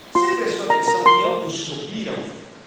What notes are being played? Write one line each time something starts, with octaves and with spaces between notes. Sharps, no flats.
F4 C6
F4
A#4
A#4 A#5
A#4 A#5
A#4 C6
C5